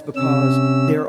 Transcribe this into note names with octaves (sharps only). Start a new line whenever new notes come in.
C3 C#4 E6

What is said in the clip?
because there